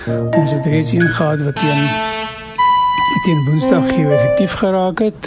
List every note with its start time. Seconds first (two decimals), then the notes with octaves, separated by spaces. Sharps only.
0.07 A#2 C#4 D#5
0.33 E4 D#5 A5
0.71 A#2
1.00 F#6 G#6
1.57 A3 A4
2.59 B5
3.61 C4
4.11 D5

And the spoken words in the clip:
Ons het reeds een gehad wat teen teen Woensdag gee effektief geraak het.